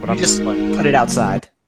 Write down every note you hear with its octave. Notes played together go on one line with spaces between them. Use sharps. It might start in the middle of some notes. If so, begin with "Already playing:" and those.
Already playing: G#3 D#4 F#4 A#4
C#3 F#3 A#3